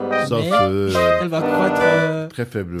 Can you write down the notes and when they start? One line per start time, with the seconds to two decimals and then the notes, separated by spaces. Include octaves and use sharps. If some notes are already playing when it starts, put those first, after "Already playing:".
Already playing: G#2 G3 B3
0.09 D#5 G5
0.52 D5 F5
0.94 C5 D#5
1.38 G2 D#3 B3 D4
1.80 B4 D5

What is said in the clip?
Sauf Mais euh, Elle va croître euh, très faiblement.